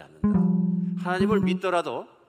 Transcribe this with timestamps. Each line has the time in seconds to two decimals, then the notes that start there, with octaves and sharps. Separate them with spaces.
0.24 G#3
0.34 F3 G3
1.20 G#3
1.31 G3
1.43 F#3